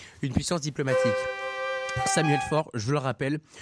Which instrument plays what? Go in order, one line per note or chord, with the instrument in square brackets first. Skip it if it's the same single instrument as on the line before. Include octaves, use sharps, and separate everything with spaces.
[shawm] G4 [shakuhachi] C5
[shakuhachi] C5
G5
[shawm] G#5